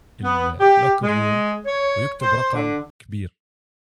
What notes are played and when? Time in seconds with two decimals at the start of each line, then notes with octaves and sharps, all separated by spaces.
0.23 B3
0.60 G4
1.02 G#3
1.66 C#5
2.21 C5
2.54 D3